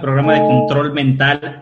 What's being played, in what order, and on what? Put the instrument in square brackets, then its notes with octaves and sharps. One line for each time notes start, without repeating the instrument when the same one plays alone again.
[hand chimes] A3 D#4 A4 D#5 G#5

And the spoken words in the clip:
programa de control mental